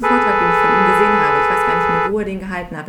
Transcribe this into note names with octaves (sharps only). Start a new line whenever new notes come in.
G#4 A4 B4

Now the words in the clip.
Vortrag, den ich von ihm gesehen habe. Ich weiß gar nicht mehr, wo er den gehalten hat.